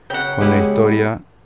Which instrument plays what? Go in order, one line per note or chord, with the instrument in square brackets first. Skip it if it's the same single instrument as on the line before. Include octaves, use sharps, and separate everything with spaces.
[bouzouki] C#3 F#3 [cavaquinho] F#5 G5
[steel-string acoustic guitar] G#3 [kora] B3 E4 G4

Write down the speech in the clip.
con la historia